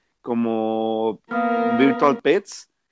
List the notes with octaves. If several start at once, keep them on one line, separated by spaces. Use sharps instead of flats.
A#3 B3 A#4 F5 D#6 F6